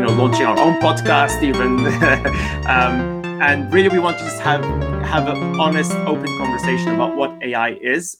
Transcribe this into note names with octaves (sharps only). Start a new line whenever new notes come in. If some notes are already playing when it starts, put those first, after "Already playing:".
Already playing: G3
A#2 C#6
E4 A#5
E4 A#5
A#2 G5
A3 A5
A#1 A#5
G3 C#6
A#2 D6
A#1 C#6
D2 C#6
A#5
D2
A#5
F3
G5
F3
F3 A5
G2 G5
A2 G5
F5
G3
F5
A2
E5
C#3 C#5
A#4
D2
C#5
G3
C#3 F5
C#6
F3
D6
F3
C#6
G3 C#6
C#3
C#6
C#2
A#5
F3 A#5
E4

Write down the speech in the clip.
know launching our own podcast even. um, and really, we want to just have have an honest, open conversation about what AI is,